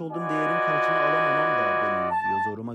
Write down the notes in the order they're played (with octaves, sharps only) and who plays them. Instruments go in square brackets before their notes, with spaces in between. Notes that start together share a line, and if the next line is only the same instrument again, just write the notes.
[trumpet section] F4 F#4 B4 D5 D#5 G#5
A5